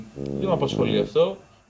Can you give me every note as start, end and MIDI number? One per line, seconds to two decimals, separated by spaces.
0.16 0.68 37
0.71 1.02 32